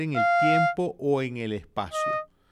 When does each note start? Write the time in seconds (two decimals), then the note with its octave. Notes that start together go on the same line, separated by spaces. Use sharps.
0.17 F5
1.94 D#5